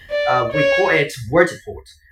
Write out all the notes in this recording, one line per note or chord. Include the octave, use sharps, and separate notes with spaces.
D5
C#5